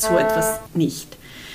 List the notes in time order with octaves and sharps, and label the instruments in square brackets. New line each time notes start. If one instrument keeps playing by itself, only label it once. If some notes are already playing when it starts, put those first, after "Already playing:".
[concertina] A3